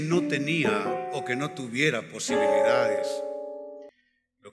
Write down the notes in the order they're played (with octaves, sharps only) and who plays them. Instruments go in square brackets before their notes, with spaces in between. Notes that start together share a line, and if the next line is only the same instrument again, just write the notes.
[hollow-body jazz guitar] D4
G#3 A4
F#4 C5
[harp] C#4 D4 G#4 A4 D5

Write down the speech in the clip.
no tenía o que no tuviera posibilidades. Lo